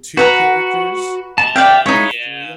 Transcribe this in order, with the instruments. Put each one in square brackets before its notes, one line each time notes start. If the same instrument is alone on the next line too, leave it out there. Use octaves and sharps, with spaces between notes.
[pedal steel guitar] F#4 [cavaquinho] B4 F#5 A#5
[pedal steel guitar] A5
[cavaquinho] D5 F5 G5 [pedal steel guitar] E5 F6 G6
[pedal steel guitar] G#3 E4 F5 [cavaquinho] D#4 C#5